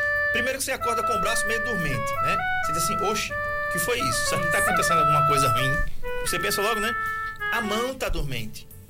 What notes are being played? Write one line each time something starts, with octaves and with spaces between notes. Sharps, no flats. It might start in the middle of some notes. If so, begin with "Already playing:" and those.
Already playing: D5
E5
E5
D5
D5
C#5
E5
F#5
E5
D5
E5
D5
C#5
D5
F#5
E5
D5
E5
E5
D5
B4
A4
A4
G#4
F#4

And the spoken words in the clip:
Primeiro que você acorda com o braço meio dormente, né? Você diz assim, oxe, que foi isso? Será que tá acontecendo alguma coisa ruim? Você pensa logo, né? A mão tá dormente.